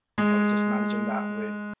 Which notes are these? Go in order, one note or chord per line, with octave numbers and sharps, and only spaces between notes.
G#3